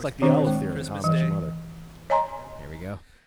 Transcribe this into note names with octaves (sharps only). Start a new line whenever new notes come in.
D#3 C4 D4 C5
G#3
E3
C#5 D#5 G#5 A#5 C6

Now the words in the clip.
It's like the papers olive on theory. How I Christmas met Day. your mother. There we go.